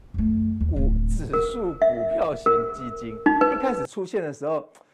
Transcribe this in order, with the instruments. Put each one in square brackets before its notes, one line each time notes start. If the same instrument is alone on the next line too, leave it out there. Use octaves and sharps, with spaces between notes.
[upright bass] F#2 A3
D#2
D1 D#4
[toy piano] A#4
E5
A#4
D#4
B4